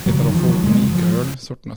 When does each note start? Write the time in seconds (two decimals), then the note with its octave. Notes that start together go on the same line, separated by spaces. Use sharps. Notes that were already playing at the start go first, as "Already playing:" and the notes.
0.06 F#2 C#3 F#3
0.21 D#3
0.35 F3
0.49 F#3
0.63 F#2 C#3 G#3
0.92 F3